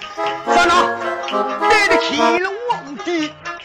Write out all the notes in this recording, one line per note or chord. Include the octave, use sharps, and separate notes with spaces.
E4 G#4 E5
A#3 C#4 F4 C5
A#3 F4 A#4 C#5
F4 C5 E5
G#3 C4 G4
E4 G#4 E5
E4 A#4 E5
A#3 E4 A#4